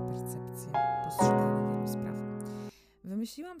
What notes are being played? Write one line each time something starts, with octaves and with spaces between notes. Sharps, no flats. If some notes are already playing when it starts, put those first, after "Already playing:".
Already playing: B2 F#3 B3
F5 G#5
B2 G#3 C#4 F#5 A#5